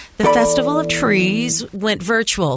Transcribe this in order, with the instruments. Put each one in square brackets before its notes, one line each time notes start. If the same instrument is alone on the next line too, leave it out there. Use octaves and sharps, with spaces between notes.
[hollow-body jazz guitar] E2 A4 D5 B5